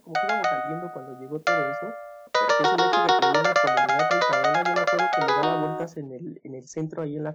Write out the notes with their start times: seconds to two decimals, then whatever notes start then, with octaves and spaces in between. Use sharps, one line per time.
0.15 D#5 F#5
0.29 F5 G#5
0.44 D#5 F#5
1.47 D5 F5
2.35 B4 D#5
2.49 A#4 D5
2.64 F#4 A#4
2.78 F#4 A#4
2.93 F4 G#4
3.09 F#4 A#4
3.22 F#4 A#4
3.34 A#4 D5
3.45 D5 F5
3.56 D5 F5
3.67 D#5 F#5
3.77 F5 G#5
3.89 F5 G#5
3.99 D#5 F#5
4.11 D5 F5
4.21 B4 D#5
4.33 D5 F5
4.44 D#5 F#5
4.54 F5 G#5
4.65 F5 G#5
4.76 D5 F5
4.87 D5 F5
4.99 F5 G#5
5.13 D#5 F#5
5.21 A#4
5.28 G#4 B4
5.43 D#4 F#4